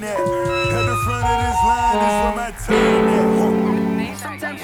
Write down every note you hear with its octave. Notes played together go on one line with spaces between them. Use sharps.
F4 C#5 B5
E6
D#6
A#4 F#5
A#5
G#3
F#2 A3 G4 A4 B4